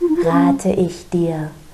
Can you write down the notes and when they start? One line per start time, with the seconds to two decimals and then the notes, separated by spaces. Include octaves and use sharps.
0.01 F4
0.09 D#4
0.17 F4
0.24 B4
0.32 C#4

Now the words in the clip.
rate ich dir,